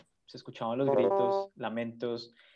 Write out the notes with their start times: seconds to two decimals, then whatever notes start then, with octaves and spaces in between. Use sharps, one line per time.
0.87 C#3
0.95 G#2
1.03 G2
1.10 G3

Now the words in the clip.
se escuchaban los gritos, lamentos,